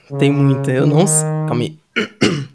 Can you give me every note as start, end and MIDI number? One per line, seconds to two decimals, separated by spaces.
0.12 0.71 49
0.79 1.70 51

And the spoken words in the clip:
tem muita. Eu não. Calma aí.